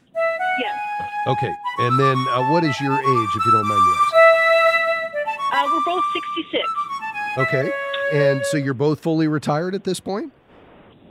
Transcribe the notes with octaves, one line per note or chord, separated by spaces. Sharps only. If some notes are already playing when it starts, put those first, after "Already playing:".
E5
F#5
G#5
B5
C#6
E6
D6
C#6
A5
E5
G#5
A5
C#6
D6
E6
D6
E5
D5
A5
C#6
B5
D6
E6
D6
C#6
A5
G#5
E5
C#5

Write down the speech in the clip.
Yes. Okay. And then uh, what is your age, if you don't mind me asking? Uh, we're both 66. Okay. And so you're both fully retired at this point?